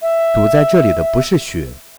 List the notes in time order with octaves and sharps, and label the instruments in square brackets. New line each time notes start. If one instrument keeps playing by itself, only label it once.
[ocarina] E5